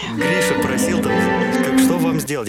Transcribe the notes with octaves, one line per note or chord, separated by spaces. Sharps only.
F#3 D4 A#4 B4
F2 G#2 G#3 A#3
F#3 A#3 C4 G4 A4 B4
B3 C4
G#2